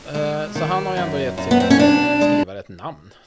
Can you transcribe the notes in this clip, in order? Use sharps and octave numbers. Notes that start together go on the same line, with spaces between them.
G#3
D#3
F#2
F#2
B3
C4
C#4
B2 D4
G#3